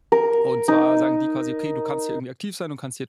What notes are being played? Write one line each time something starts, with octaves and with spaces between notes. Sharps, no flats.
A#4
D#4